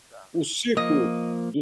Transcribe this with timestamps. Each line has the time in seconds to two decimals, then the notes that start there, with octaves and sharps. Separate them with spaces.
0.77 F3 A#3 D#5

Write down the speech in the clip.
tá. o ciclo do